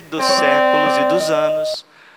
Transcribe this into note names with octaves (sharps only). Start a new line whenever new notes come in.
C4 D5
C#5
D5
D5
D#5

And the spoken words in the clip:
dos séculos e dos anos,